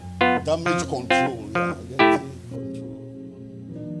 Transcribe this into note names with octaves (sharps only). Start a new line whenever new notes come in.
B3 F4
F3
C4 F4
F3
A3 E4 G4